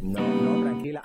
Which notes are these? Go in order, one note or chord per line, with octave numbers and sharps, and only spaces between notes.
C#3 G3 A#3 B3 D#4 G4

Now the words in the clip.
No, no, tranquila.